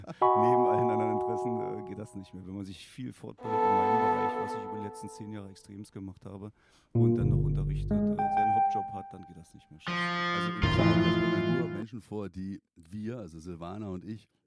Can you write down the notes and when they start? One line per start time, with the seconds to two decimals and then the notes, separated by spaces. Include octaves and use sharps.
0.22 F#4 D#5 F#5 G#5 B5 C#6
3.45 B3 A4
6.95 A#2
7.20 G1
7.91 G#3
8.19 G5
8.37 G5
9.88 F3
10.63 F#2 A2 D#3 F4 C6
10.79 A2 E3 F3 D#5